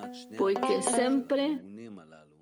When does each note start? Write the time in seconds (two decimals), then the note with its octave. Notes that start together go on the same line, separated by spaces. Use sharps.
0.03 B3
0.56 B3
0.63 C4
0.87 B3
0.93 A#3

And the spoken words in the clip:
poiché sempre